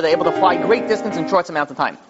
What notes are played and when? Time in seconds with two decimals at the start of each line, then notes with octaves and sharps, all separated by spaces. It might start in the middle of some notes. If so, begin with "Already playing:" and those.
0.11 D#4 G4
0.24 F4 G#4
0.36 D#4 G4
0.49 C4 D#4
0.61 A#3 D4
1.11 C4 D#4